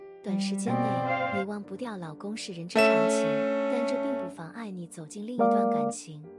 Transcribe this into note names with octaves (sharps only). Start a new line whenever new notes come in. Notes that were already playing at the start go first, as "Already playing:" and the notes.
G3
B2 B3 C4 D5
C5 F5
A3 C#4 E5 E7
G#3 A#3 A#4 D5 F5 D6